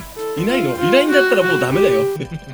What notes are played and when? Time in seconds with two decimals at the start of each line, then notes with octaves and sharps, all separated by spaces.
0.17 A4
0.47 F4
0.79 F4
1.09 F#4
1.40 F#4
1.71 G4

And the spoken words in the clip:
いないの？いないんだったらもうダメだよって。